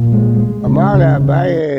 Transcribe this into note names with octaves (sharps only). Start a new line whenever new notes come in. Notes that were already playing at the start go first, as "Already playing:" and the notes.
Already playing: A#2
G#3
G#3
C#3
C#3
C#3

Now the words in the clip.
אמר לאביי,